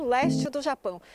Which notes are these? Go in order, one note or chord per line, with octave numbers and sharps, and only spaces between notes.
D#3 A3 C4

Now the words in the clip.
leste do Japão.